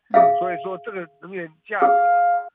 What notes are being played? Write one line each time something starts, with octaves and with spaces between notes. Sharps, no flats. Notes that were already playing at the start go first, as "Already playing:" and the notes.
G#4 E5 F5
G#4 F5